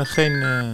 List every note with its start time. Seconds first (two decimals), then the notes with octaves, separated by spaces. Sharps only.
0.05 A6
0.15 C7
0.25 G#6
0.35 G6
0.44 F6